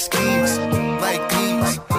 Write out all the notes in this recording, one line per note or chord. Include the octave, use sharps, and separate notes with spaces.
D#3 A#3 C5
D#5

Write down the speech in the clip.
skis. Like these,